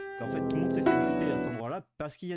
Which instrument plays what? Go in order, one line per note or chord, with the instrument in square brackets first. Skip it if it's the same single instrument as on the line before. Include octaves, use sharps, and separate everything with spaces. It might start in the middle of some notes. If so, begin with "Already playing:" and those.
Already playing: [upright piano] G4
[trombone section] F2 C3 E3 G#3 C4
[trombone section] E2 C#3 F#3 B3 D4 [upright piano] E4 F#4